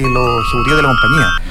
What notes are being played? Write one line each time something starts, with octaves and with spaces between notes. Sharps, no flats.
C#6
D6
D#6
E6
E6
F6
E6
F6
G6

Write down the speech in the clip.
y los ejecutivos de la compañía,